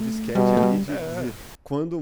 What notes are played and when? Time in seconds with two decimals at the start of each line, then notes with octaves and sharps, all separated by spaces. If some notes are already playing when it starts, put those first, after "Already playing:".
Already playing: A3
0.35 B2 G3
0.57 A3
0.63 G3